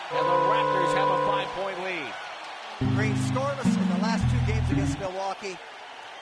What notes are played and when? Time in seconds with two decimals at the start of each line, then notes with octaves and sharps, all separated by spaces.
0.12 D3 B4 C5
2.81 G#2 C3
3.65 F#3 G#3 A#3
4.21 E1 B2
4.72 F1 D3 C#4